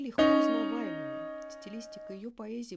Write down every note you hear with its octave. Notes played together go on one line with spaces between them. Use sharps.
C#4 D#4